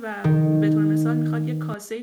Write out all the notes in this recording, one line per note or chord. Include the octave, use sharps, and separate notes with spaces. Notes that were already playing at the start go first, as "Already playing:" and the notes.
D#3